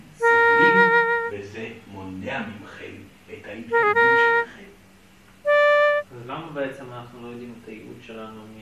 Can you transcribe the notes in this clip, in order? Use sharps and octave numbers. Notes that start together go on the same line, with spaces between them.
A#4
A#4
G#4
A#4
D5